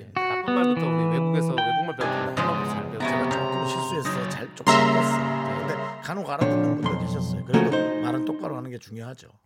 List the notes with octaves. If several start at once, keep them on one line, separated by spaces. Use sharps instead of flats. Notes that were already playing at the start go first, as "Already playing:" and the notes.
F#4
B3
E3
G5
G2 C3 D4 D#4 G#5
E2 G#2 C#3 F3 G#3 D#5
C3 B3 C#4 E4 A#5
C#3 C5 A#5
C#3 F#3 D#4
C#3 G3 A#3 E5 A#5 C6
A#2 D3 C4 C#5
B1 F2 C6
C#3 F3 A3 A#3 F#4 A#4
D#4 C5